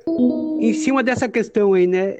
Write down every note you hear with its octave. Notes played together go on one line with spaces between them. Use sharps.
E4
B3
D#4